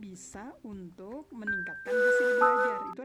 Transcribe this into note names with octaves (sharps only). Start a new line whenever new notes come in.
G6
B4
A5 D#6 E6